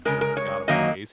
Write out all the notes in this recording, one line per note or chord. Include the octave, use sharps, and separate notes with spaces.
C#3 G#3 A#4
A#4
C#5
F#2 D#3 F#3 A#3 D#5